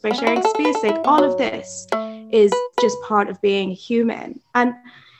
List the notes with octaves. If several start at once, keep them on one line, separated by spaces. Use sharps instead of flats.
B3
C#4
E4
F#4
A4
A4
B4
A4
E4
B3
F#3
A3
B4
B4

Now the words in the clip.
by sharing space. Like all of this is just part of being human. And